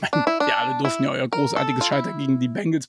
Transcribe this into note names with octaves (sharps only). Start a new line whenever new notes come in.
D4
E4
D4
E4
A#4
A4
F4
E4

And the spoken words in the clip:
meine, wir alle durften ja euer großartiges Scheitern gegen die Bengals